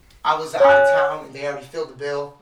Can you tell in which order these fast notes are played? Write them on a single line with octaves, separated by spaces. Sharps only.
C#5 G#5 F#6